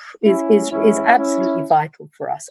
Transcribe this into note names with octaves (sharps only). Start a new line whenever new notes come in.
C#4 E4
F#2 E3 G#3 C#4 E4
C#4 E4